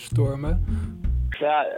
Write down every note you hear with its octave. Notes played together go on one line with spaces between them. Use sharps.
A#2
D4
E1
E2 A3
F3
D#1 B1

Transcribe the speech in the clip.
stormen? Ja,